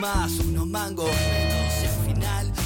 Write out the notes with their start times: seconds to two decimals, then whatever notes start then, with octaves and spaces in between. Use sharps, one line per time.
0.15 F2 E4
1.05 A2 D#5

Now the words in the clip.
más, unos mangos menos. Y al final